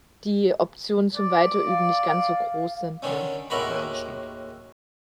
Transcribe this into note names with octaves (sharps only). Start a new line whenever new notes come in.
D5
F5
D3 D#3 G3 C#4
D#2 A2 G#3 F#4 A#4 B5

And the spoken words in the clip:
die Optionen zum Weiterüben nicht ganz so groß sind. Ne? Ja, das stimmt.